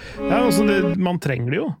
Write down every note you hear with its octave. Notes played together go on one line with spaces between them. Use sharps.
G#3 C#4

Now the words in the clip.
ja altså det, man trenger det jo.